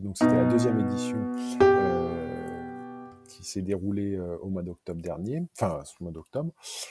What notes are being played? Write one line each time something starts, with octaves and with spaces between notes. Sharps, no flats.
B2 D#4
G4